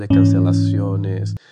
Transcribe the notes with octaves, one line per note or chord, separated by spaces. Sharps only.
G#2 E3 C#4